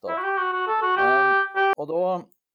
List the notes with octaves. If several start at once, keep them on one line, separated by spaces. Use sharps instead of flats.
E4
F#4
G4
F#4
F#4
A4
F#4
G4
G4